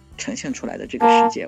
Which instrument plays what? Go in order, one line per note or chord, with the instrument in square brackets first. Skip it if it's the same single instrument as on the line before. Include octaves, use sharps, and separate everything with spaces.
[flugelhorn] A#3 [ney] A5